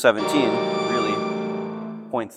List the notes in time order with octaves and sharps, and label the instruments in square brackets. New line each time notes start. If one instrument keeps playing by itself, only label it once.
[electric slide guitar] E3 A3 A#4 [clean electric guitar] F#3 G3 D#4 [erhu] D6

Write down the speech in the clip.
17 really points